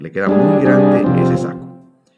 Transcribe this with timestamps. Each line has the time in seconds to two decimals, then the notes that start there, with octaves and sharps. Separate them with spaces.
0.27 G3 D4 G#4
0.65 G3 D4 G#4
1.04 C3 F3 C4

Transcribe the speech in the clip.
Le queda muy grande ese saco.